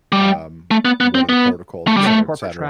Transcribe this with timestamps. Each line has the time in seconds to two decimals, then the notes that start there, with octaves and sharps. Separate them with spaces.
0.12 G3
0.71 A3
0.85 B3
1.00 B3
1.15 C4
1.29 B3
1.87 A3
1.97 G3
2.06 A3